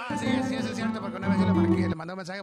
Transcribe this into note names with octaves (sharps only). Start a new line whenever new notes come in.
D4
B3
C4
C4
B3
A3
B3
G2 F#3 B3
F#4
E4
F#4